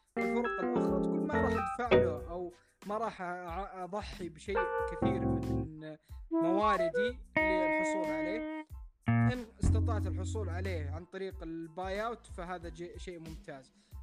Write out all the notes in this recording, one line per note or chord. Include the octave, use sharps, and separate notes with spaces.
A#3 G4 C7
G4 E6 G#6
B3 F4
F3 G#3 C#4 G4 A4
F2 A3 A4 A#4 A#6
G5 D#6 E6
F#2 B2 B4 D#5 A#5
A#4 C5 A5 D6 F#6
C2 A2 C4 F#4
E4
C#6
E5
B4
D#4
A#2
F2 D#4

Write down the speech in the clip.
في الفرق الأخرى تقول ما راح أدفع له أو ما راح أضحي بشيء كثير من مواردي للحصول عليه. إن استطعت الحصول عليه عن طريق ال buyout فهذا شيء ممتاز.